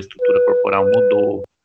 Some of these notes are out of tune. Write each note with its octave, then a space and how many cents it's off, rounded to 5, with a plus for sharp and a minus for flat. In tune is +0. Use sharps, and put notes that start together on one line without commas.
B4 -10
B4 +15